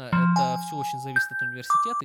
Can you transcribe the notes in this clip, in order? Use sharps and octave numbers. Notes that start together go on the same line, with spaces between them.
F3
G#5
G6
D6